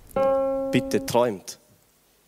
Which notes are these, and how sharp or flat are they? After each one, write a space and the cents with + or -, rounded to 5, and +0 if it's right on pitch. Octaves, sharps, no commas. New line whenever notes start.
C#4 -45